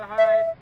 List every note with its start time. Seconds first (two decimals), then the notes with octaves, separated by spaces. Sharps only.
0.18 E5